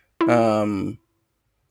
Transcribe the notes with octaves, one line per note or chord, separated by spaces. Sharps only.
E4